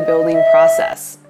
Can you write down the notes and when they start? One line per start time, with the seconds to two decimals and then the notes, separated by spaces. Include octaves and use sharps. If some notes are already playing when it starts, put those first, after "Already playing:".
Already playing: D#5
0.32 E5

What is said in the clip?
building process